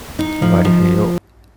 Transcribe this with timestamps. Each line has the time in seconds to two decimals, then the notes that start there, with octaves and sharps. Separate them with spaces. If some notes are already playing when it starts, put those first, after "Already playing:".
0.19 D#4
0.42 F3
0.65 F3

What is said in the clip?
割り振りを、